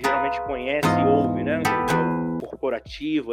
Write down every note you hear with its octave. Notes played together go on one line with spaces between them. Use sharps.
F4 G#4 A#4 B4
E2 G#2 F4 D#5
B3 G4 A4 B4
E2 B4 C5 G#5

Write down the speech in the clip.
geralmente conhece e ouve, né, que é o corporativo